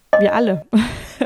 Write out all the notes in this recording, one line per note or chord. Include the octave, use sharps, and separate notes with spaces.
D#5